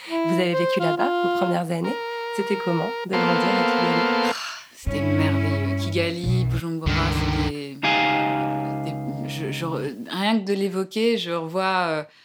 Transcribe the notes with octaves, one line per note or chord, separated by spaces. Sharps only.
E4
C5
F4
F4
A#4
A#3 B3 A4 C5 F5
G2 C#4 E4
B1 F#2 F#3
C#2 G2 D3 D#3
C#2 D#4 G4 F5 G#5